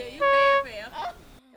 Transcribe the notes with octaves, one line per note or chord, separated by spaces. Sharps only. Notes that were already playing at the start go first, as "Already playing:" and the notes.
C#5